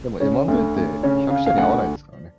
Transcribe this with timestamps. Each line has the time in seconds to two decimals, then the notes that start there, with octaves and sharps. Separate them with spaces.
0.20 C#3 C#5
0.48 D2
0.76 D2
1.03 C#3 C#5
1.30 C#3 F5
1.46 F5
1.57 D2 F#5